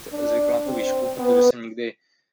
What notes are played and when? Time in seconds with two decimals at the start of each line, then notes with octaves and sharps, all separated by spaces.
0.12 D4
0.66 C4
1.19 B3